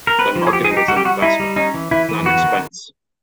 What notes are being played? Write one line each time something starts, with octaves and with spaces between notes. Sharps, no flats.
A#4
C4 B4
F3
G#4
F3 G4
G#4
D#4
G4
G3 F#4
G4
G3 F#4
D#4 E4
G3
C#4 D#4
E3
E3 E4
E3
B3 F#4
D#3